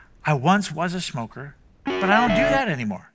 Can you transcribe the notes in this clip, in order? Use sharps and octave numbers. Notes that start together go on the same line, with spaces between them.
C#4 F#4
A4 F#5
E1 D3 E5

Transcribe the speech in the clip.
I once was a smoker, but I don't do that anymore.